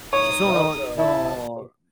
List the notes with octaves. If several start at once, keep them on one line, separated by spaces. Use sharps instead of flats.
D#4 C#5 D#6
E4 A5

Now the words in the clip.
eh, ci sono, Giorgio, ci sono